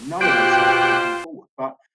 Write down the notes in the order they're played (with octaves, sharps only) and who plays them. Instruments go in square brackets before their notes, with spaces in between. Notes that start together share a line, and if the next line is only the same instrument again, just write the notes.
[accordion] B2 G4 F#6 [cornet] F4 [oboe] C5 [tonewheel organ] G5